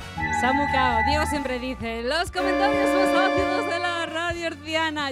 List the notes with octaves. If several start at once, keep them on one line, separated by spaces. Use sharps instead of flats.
D#2 G#5 A5 B6
D4 F4 C#5 D5